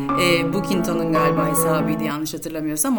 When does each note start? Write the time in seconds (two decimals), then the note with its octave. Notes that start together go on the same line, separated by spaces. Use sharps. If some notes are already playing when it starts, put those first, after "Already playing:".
Already playing: C#3
0.09 C#4 D6
0.31 E3
0.52 C#4
0.73 A3
0.94 E3
1.15 E3 C#6
1.36 C#4
1.57 E3
1.80 A3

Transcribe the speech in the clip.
E, Bookinton'un galiba hesabıydı yanlış hatırlamıyorsam.